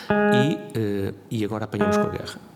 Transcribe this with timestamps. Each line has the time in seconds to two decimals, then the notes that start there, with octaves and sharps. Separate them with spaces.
0.10 G#3
1.81 G#3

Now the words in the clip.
E, uh, e agora apanhamos com a guerra